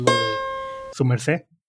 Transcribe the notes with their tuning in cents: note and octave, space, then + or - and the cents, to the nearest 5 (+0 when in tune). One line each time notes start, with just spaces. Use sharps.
C5 +35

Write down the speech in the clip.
lo de su merced.